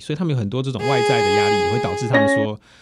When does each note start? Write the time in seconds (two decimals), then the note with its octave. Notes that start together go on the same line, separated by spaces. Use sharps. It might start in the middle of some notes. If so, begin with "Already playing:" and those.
0.80 G#4
2.13 C#4 A#6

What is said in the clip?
所以他们有很多这种外在的压力，也会导致他们说，